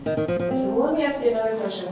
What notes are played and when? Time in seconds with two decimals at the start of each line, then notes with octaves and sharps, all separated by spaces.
0.06 D#3
0.17 D#3
0.28 F3
0.39 F3
0.51 C4